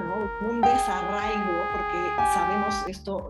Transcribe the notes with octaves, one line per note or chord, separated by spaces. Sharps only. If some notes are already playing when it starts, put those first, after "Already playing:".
Already playing: A#4
G#4 G5
G4 G#5